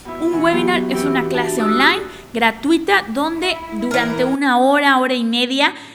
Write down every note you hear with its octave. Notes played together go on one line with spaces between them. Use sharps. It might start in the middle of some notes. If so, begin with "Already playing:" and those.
B2 E4
E3 C#4 F#5
F#3 B3 F#4 G4
E3 F#4 G4
D4
D5 D#6 E6 F#6
E4
E3 A#4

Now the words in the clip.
Un webinar es una clase online gratuita donde durante una hora, hora y media,